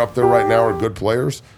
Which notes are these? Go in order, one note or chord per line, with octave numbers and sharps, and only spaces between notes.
G4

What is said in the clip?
up there right now are good players.